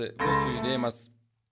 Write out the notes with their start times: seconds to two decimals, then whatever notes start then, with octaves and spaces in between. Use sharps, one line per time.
0.19 C#2 A4 B5 C6 E6 A#6
0.55 A3 A4